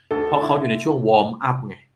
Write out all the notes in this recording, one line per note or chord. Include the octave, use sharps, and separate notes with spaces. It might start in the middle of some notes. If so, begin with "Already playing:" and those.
D2 A4
D3 E4